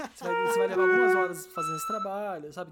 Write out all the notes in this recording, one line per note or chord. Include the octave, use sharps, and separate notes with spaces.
A#4
F#4
E6